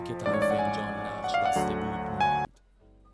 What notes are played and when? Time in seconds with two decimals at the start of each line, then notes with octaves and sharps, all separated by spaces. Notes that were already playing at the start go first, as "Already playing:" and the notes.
Already playing: F2 F3
0.26 A1 G#2 G#3 D5
0.34 C#5
0.42 D5
0.51 F#5
0.59 G#5
1.24 F#5
1.34 F5
1.45 F#5
1.56 D2 D3 F#3
2.21 G#5